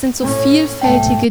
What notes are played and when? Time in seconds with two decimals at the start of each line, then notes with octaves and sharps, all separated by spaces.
0.21 A2 C#4
0.82 B1 G#2 A3 G5 A5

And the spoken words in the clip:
sind so vielfältige